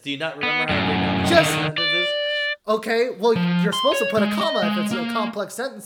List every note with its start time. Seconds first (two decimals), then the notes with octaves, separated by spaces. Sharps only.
0.43 B3
0.69 F#2 A2
1.35 D3 D#3
1.78 D5
3.36 F3
3.73 C6
3.92 C#5
4.17 G#3
4.41 D#5
4.63 G#3
4.91 A#3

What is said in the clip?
Do you not remember how to break down complex Just- sentences? okay, well, you're supposed to put a comma if it's a complex sentence.